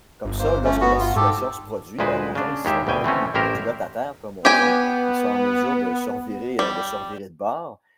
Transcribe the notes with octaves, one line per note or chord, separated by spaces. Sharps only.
G1
A#3 C5
A3 C#4
B3 F#4
F4
G#2 G4 A4
D2 A#2 G#3 B4 C5
C#3 D4
D#2 G#3 G4 E5
D2 B2 G5 G#5
E3 A3 C4 C#4
A1 E4 G4 A#4 C5 A#5
B3 G4 G5 G#5
G3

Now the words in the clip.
Comme ça, lorsque la situation se produit, ben, les gens, ils ne sont pas pris les, culottes à terre, comme on dit. Ils sont en mesure de se revirer, euh, de, de bord,